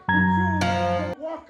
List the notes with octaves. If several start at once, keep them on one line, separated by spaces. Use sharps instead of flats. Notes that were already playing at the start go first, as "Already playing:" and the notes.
F#2 A#5 G#6
F3